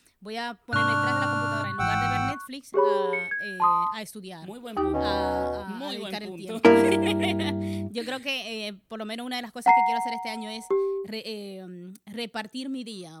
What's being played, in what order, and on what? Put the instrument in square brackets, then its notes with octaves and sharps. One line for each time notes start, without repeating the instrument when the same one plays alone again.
[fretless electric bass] G#2 C3 [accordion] D4 F6 [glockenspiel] C#6 F#6
[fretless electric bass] G#1 G#2 E3 [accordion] F#5 G5 E6
[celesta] G4 G#4 C#5 B5
C#7
G#6
A5 C6 D#6
[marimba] D#2 D#4 D#6 [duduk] G4
[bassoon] B2 [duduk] C#4
[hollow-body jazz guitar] G2 A#3 E4 A#4
[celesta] F#5 A#5 C7
G4